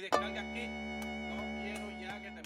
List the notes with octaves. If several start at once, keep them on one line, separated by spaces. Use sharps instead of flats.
D2 F#4 D5 F#5